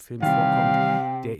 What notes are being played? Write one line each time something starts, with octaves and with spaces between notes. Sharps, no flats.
C3 D#3 E3 G3 F5 G5